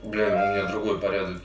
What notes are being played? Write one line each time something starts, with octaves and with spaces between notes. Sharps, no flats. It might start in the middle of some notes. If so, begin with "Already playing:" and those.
E5
D#5
F5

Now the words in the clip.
Блин, у меня другой порядок.